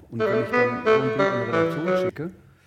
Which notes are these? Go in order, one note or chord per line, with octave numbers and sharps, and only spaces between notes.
A3
G3
A3
B3
A3
G3
E3
F#3